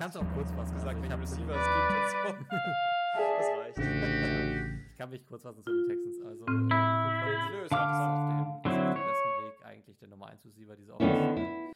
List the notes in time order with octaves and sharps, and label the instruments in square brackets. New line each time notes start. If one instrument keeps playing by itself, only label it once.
[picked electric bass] D#2 F3 G3
[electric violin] B4 D5
[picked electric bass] G3
[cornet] F5
[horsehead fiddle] G#4 [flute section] D5 E5 A5
[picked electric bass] A1 C#3 [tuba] D2 [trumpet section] F#4 G4
[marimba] F4
A2 C4 F6
[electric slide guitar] E4
[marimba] G#4
[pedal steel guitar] D3 F5 D6 F6
D3 F#3 C4 E4
C#5
[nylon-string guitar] D3 D#3 A3 B3 C#4 E4
E4